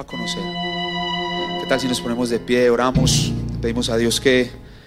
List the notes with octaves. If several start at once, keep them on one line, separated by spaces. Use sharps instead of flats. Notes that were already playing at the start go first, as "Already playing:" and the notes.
F3 B5
A#1 D3 E3 A#3